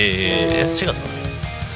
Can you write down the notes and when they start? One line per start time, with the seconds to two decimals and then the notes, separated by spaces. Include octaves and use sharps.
0.23 E3
0.77 C#3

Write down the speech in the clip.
えー、4月だった？